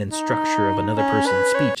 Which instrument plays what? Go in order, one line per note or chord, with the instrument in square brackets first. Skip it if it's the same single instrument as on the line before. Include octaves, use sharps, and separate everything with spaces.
[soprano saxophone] D#4
C#4
B4
C#5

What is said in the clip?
and structure of another person's speech